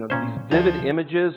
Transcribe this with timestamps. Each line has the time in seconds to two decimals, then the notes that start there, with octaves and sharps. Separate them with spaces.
0.10 A#2 C#4 C5
0.51 D2 F3 A#5